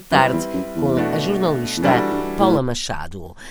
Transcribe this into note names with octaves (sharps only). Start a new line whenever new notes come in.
F#2 G3 C4 E4 B4
E2
F#2
E2
B2 A3 D4 F#4
E2
F#2 E3 G3 D4 F#4 A4
G2
A2